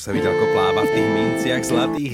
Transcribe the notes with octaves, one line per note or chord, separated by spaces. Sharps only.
D3 F3 A#3 A4
C3 E3 G3 A#3
E3 A3 D4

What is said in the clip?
sa videl, ako pláva v tých minciach zlatých,